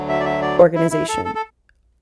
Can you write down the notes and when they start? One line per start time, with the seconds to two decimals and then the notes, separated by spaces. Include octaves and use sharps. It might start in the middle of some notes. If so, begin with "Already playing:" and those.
Already playing: D2 D3 F#3
0.09 E5
0.20 D5
0.25 E5
0.42 D5
0.75 E4
0.91 E4
1.08 A4
1.25 A4
1.35 A4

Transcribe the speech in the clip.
organization.